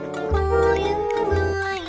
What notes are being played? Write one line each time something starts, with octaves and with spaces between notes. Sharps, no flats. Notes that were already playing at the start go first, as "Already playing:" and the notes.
Already playing: F#2 D3 F#3
A4
C#2 C#3 E3 A#4
G#4
A#1 A2 E3